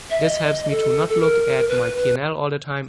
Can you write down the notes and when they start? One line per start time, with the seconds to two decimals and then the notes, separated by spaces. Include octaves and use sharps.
0.10 E5
0.22 D#5
0.71 A4
1.09 A4
1.20 A#4
1.68 B4